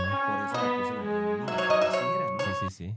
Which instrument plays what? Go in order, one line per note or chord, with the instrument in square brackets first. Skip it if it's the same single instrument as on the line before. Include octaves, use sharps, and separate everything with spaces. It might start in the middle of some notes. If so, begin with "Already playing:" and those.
Already playing: [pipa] C#5
[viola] C#4
[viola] B3 [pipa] D#5
[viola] G#3
[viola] F#3 [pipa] E5
[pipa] C#5
D#5
E5
C#5
C#5